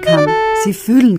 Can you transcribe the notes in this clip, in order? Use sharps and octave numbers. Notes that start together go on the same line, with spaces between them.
D#5
D5
A4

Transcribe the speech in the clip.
kann, sie fühlen